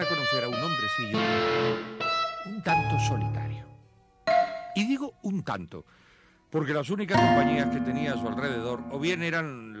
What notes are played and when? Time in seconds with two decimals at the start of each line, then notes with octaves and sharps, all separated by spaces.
0.02 D5
0.54 D#5
1.14 A3 F4
2.01 E5
2.69 D2 A2 G#5
4.27 E5 F5
7.14 E2 A#2 D#4 F4